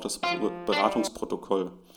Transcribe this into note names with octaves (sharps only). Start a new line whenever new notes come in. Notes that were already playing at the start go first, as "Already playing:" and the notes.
F3 F4
G3 D4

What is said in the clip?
das Beratungsprotokoll,